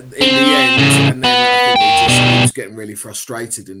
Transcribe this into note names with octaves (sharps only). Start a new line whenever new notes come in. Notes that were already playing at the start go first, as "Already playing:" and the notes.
C4
A2 C#3
B3
A#3 G5
B2 G3